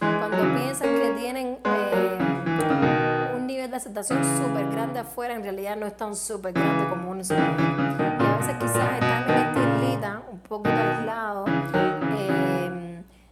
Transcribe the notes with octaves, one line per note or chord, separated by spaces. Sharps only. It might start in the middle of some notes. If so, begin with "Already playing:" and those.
E3 G#3
F#3
C#3 E3
A#3 C#4
G#3 B3
F#3 A#3
C#3 E3
E3
D#3
C#3
B2 D#3
C#3 E3
C#3 E3
D#3
C#3 E3
C#3 E3
C#3 E3
B2 D#3
A#2 C#3
B2
A#2
A#2
B2
B2
B2 D#3
A#2 C#3
B2 D#3
C#3 E3
D#3 F#3
C#3 E3
C#3 E3